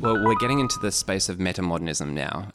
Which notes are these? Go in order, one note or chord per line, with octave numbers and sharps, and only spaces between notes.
E6
F#6
B5
D#6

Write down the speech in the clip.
Well, we're getting into the space of metamodernism now.